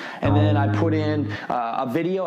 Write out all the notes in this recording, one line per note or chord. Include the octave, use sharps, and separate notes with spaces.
G#2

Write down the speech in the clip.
And then I put in uh, a video.